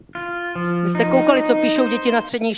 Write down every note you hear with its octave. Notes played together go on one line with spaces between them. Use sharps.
F4
F3
D#4
D#4
C5